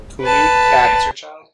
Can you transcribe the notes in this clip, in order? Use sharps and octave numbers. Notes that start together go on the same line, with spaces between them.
B4 A5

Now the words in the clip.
Kumi. The at- cancer child.